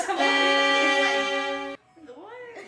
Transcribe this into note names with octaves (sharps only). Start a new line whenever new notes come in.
C#4 G4